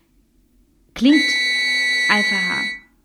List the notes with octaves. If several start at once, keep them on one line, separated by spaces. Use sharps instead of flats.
B6 C#7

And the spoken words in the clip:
Klingt einfacher,